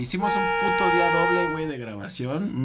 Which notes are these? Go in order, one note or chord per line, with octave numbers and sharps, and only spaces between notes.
A#4 G#5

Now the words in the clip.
Hicimos un puto día doble, güey, de grabación.